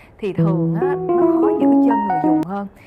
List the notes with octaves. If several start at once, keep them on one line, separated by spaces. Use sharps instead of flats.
E3
F#4
F4
E4
G#4
C#4
A#5
F#5
D#4